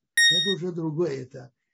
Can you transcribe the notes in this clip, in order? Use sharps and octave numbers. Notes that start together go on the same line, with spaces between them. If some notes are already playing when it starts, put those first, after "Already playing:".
A#6